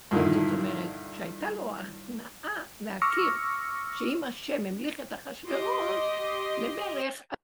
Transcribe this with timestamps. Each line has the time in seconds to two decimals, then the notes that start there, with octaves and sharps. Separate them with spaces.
0.11 G2 A#2 D3 D#3 E4
3.02 C#6 D6 E6 F6 A#6 C#7
5.46 G4 D#5 C6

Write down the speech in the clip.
זאת אומרת, שהייתה לו הכנעה להכיר שאם השם המליך את אחשוורוש למלך,